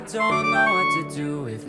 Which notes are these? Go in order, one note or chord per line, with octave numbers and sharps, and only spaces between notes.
C6
D6
D6
G5
C#6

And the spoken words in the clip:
don't know what to do with